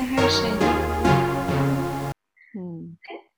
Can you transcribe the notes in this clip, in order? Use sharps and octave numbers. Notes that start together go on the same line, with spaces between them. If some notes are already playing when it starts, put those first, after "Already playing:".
F#2 D#3 A#4 C#5
D#2 D#3 F4 G#4
F#2 C#3 C#4 F4
F2 C#3